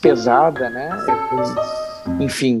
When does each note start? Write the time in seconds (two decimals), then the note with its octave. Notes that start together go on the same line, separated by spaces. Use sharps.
0.05 F4
0.56 G#6
0.91 E6
1.08 A4
1.37 D5
1.56 D#5
2.05 F2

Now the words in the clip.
pesada, né, é, com, enfim,